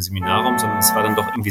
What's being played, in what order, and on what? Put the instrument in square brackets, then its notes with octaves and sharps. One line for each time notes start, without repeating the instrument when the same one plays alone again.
[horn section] B2 F#3 A3 [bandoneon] A4